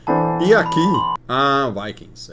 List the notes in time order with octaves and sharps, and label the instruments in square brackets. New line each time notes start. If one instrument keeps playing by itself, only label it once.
[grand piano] E3 B3 D4 A4 C5 [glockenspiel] A5
[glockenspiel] B5
C6